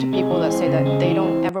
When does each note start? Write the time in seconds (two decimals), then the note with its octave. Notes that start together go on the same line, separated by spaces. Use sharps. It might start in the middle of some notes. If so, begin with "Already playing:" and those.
Already playing: C3
0.13 G#3
0.31 E3
0.50 C4
0.67 C#3
0.86 G#3
1.04 E3
1.21 C4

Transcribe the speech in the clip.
to people that say that they don't ever